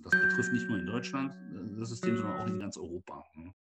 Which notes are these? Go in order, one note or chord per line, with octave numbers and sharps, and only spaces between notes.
F#3 G6
F#3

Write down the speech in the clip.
Das betrifft nicht nur in Deutschland äh, das System, sondern auch in ganz Europa.